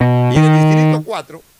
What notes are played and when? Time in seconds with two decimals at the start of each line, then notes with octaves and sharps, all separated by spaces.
0.01 B2
0.36 D#3